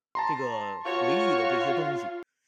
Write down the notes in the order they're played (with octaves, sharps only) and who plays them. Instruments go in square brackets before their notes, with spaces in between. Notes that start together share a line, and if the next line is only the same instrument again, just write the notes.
[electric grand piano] A5 A#5 C6
[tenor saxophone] F4 [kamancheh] F#4 C#5 [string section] C#6